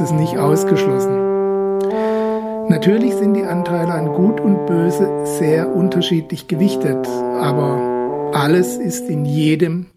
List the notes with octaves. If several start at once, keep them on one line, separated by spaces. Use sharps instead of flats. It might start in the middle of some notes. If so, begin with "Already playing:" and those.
Already playing: F3
G3
A3
A3
G3
F3
D3
C3
C3
B2
D3
B3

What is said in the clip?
es nicht ausgeschlossen. Natürlich sind die Anteile an Gut und Böse sehr unterschiedlich gewichtet, aber alles ist in jedem